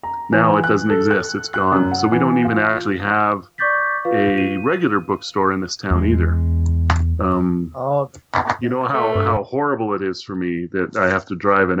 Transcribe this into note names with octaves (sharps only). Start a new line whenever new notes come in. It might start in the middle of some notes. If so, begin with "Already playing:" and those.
A#5
E3
F#6
A4
F#6
F#6
F#2
F#5
E3
F4
D5 C#6 D6 G6 A6 B6
F4 B4 F5
D#7
E2 G#3
A3
G2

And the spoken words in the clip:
now it doesn't exist. It's gone. So we don't even actually have a regular bookstore in this town either. Um, Oh, you know how, how horrible it is for me that I have to drive an